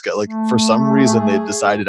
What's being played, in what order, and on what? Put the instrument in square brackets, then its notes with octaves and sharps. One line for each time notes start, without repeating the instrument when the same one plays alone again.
[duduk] A3
[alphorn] G#4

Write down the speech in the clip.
guy." Like for some reason, they decided